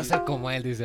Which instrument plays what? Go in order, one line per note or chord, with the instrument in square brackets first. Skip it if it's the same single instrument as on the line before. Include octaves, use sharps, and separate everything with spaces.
[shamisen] F4 G4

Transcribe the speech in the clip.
güey. ser como él, dice